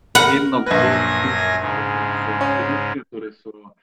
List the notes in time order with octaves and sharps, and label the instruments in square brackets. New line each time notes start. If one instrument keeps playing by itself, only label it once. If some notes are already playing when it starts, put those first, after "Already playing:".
[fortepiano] A#4 [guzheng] F#5 [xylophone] B5
[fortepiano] A#1 B4 [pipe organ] F#2 G#5 A#6
[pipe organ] G#2 C#3
[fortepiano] C#4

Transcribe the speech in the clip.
vedno kdo piše, zato ker so številke, torej so